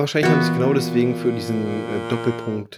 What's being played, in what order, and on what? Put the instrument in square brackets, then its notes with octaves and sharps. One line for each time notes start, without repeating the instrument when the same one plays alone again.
[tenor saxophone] A#2 [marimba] E3 [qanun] B3 F#4